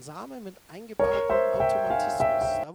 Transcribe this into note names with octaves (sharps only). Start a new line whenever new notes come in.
A#4 C#5
C5 E5
E5 G5
F5 G#5
E5 G5
G5